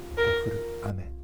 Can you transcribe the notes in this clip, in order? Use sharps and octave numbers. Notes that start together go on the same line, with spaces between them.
A#4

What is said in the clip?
と降る雨。